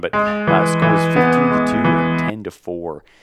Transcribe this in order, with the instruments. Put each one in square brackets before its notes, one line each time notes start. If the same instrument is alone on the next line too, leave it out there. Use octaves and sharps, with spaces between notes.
[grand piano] G#3
E3
E3
B3
G#3
E3